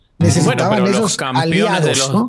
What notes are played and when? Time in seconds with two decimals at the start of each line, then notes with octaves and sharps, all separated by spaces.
0.21 G#2
0.28 C#3
0.35 B2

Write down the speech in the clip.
Bueno, Necesitaban pero esos los campeones, aliados, de los, ¿no?